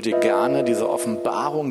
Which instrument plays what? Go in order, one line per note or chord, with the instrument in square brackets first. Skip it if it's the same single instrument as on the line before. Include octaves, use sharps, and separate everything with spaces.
[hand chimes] F4 B4 D#5 E5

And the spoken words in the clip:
dir gerne diese Offenbarung